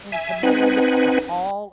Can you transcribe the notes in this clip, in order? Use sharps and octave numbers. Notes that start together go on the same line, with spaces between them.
E5 G#5
C4 D#4 B4 F#5 G#5